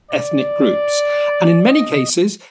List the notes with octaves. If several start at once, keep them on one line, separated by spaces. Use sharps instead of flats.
D5
D#5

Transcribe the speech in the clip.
ethnic groups. And in many cases,